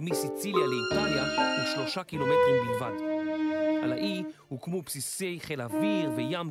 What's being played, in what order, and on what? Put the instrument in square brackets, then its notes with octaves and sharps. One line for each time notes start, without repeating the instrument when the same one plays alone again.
[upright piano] D4 G4 A4 [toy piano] C5
[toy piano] F#4 G#4 D#6 [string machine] F6
[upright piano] D2 D4 [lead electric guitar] D#4
[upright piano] C4 [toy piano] D5 A5
[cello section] B4
D#4
[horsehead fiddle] D#4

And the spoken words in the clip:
מסיציליה לאיטליה הוא שלושה קילומטרים בלבד. על האי הוקמו בסיסי חיל אוויר וים